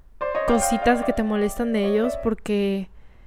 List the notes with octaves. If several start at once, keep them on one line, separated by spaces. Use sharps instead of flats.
C5 D5
C#5 D#5
F5 G5
F5 G5
D#5 F5
D5 E5
C#5 D#5
D5 E5